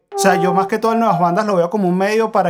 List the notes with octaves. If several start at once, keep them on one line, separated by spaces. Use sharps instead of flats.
G4
F5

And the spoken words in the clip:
O sea, yo más que todo en Nuevas Bandas lo veo como un medio para